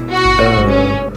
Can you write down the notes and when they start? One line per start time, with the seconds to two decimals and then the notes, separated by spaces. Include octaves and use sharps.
0.13 F#4
0.69 C#4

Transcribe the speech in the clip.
uh,